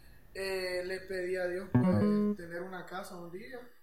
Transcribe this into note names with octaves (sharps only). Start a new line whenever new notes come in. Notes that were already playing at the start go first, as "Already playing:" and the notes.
B2
F#3
G#2
G#3